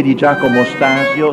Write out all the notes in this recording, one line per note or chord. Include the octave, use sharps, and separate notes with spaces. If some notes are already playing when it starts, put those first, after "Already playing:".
G5
G5
D#5
D#4
C6
C#5
C#6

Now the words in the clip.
di Giacomo Stasio,